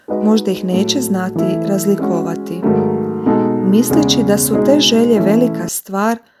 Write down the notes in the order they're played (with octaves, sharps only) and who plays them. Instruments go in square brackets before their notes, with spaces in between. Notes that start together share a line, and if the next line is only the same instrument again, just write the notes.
[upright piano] G#3 D#4 F#4 B4 D#5
A2 F#3 A3
E3 A3 E4
G#3 C#4 F#4
G#2 D#3 F#3 A3
B2 G#3 D#4 A4
E2 C#3 G#3 C#4 G#4
B2 G#3 D#4 G#4 D#5
E3 A3 C#4 E4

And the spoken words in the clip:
možda ih neće znati razlikovati. Misleći da su te želje velika stvar,